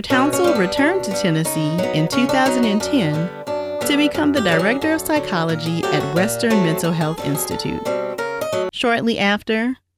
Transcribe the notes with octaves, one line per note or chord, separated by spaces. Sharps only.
B2 C#4
C#4
G3 B3
D4
B2
G3 B3
C#3 D#4
F#3 B3
C#3 C#4
D4
F#3 B3 D#4
D#4
F#2 D4
D3 G3 B3
F#2 D4
D3 G3 B3
F#2
G4
D3 F#3
G#4
F#2 A4
D3 F#3
A#2 A#4
G#4
F#3 A3 C4 G4
F#4
A#2 G4
F#3 A3 C4
E2 G#4
G#4
B2 G3 C4 A4
G#4
E2 A4
B2 G3 C4
C#3 A#4
D#5
F#3 A3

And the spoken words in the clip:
Townsell returned to Tennessee in 2010 to become the Director of Psychology at Western Mental Health Institute. Shortly after,